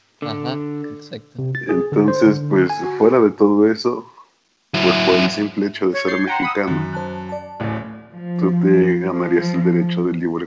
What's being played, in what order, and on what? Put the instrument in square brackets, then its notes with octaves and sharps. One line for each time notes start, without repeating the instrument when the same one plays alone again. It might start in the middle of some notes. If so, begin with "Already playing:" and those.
[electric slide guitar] D3
[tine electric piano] C3
A6
G#4
D3
C5
D3
G#5
F#4
[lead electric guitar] F#3 E4
[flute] C#5
[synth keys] G6 A6 C7
[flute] F#5 [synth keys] G5 A#5 C6
[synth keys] B5 D#6 E6
[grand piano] F#2 [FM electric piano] D#3 F#6
[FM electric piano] C5 A5 F#6
D5 A5
[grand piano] D1 A1 A2
[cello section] F3
F3